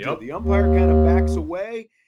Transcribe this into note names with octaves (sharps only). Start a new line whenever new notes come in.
D#2